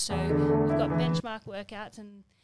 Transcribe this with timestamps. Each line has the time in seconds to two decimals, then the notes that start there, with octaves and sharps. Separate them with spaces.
0.10 E2
0.30 D3
0.50 A3
0.70 E4
0.90 E3